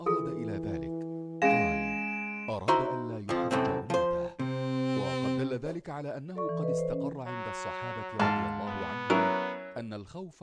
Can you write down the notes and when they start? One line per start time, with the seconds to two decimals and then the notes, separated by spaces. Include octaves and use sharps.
0.06 E3 F4 G#4 A4
1.42 G#3 C#4 G#4 F5 G#5 A#6 D7 E7
2.68 D#4 E4 F#4 C5 A#5 C6
3.29 F2 F3
3.51 F#2 A2 C3 C4
3.90 F3 C5
4.39 C3 C4
6.35 A4 D5 C#6
6.49 E3
6.62 B4 D#5
6.79 C5
6.91 C#4
7.27 F#3
8.20 G#2 F5 A5
8.68 B3
9.10 F#3 C#4 E4 A#4